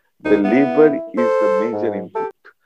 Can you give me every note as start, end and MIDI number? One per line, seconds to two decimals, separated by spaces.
0.25 0.37 38
0.25 0.39 63
0.44 0.92 59
0.44 1.10 64
1.18 1.78 69
1.18 1.63 72
1.72 2.00 44
2.15 2.29 67
2.15 2.26 69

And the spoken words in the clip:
the labor is the major input.